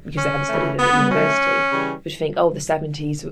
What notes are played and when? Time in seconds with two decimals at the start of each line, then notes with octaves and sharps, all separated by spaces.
0.18 C#4
0.49 C#3 E3 A3
0.79 B3
1.10 B2 A3 C#4
1.72 C#3 E3 G3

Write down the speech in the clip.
because they hadn't studied it at university would think, oh, the seventies.